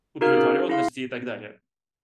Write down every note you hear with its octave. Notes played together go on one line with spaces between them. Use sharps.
D#4 F#4 G#4 A#4 F5 F6
C#4 G#4
G#4
E4 F5 C6